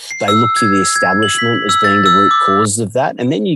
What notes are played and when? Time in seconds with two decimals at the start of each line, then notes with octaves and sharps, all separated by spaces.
0.11 C7
0.28 E6
0.56 G#6
0.96 G#6
1.23 F#7
1.38 B6
1.69 E6
1.84 A6
2.06 E6
2.31 D6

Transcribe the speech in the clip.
They look to the establishment as being the root causes of that, and then you